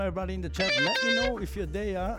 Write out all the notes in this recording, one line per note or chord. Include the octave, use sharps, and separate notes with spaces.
E5
D5
C5
A#5
C5